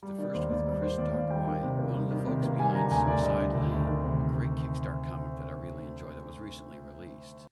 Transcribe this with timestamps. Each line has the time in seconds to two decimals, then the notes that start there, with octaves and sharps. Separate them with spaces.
0.03 G3
0.18 D#3 D5
0.34 D#2 C5
0.50 D#2 D5
0.67 G3 D5
0.82 D#3 C5
0.98 D#2 D5
1.14 D#2 F5
1.30 G3 G5
1.47 D#3
1.63 C3
1.78 A#3
1.94 G3
2.11 D#3
2.27 C3
2.43 A#3
2.59 G3 G#5
2.75 D3 A#5
2.91 D2 G#5
3.07 D2 D5
3.23 G3 D#5
3.39 D3
3.55 D2
3.72 D2
3.87 D#3
4.04 C3